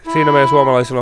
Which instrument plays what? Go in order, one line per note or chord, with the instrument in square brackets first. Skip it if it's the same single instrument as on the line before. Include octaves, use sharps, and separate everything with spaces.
[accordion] E4